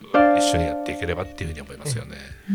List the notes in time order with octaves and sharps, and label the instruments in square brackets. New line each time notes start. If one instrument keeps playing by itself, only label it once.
[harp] D4 C5 D5 F5